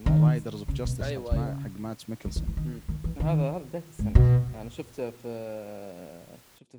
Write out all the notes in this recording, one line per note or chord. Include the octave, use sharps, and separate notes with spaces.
D#3
C#3
B2
B2
C#3
D#3
D#3
E3
D#3
D#3
E3
D#3
G#2
B2